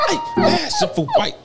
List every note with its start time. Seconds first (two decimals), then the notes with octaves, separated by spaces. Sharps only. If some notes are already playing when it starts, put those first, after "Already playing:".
Already playing: A#5
0.37 A#2 G3